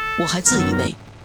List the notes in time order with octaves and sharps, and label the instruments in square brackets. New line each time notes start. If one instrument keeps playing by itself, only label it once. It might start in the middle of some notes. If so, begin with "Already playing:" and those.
Already playing: [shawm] A4
[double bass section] F#2 D#3 F#3 B3 [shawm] A#4
[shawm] A4
A#4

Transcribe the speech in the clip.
我还自以为